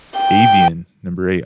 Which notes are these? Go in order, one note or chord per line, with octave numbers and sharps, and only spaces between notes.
G5